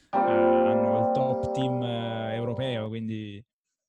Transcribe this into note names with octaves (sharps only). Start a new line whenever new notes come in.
G3 A#3 C4 F4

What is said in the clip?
hanno il top team eh, europeo quindi